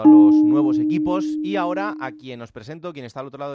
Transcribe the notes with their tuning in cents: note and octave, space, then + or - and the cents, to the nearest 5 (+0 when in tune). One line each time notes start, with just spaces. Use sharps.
D#4 -30